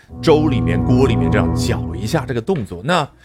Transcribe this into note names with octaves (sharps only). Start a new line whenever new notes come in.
A#1 E2